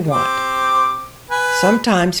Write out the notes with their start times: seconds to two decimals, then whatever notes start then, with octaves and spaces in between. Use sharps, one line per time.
0.11 C4 G4 D6
1.30 B4 G#5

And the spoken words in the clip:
want. Sometimes